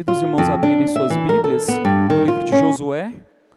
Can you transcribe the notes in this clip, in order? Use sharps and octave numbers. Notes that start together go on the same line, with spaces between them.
F4
F2
D4
E5
E3
A#4
A4
B3
G2
D#3
F4
C#4